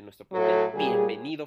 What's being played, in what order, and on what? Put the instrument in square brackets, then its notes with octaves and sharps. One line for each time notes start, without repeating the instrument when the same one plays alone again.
[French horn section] A2 F#3 A4
A#2 G3 G#4